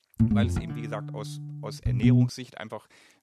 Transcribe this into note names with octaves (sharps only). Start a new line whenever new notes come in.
A2
G#2
F2
E3
D3
B2
B2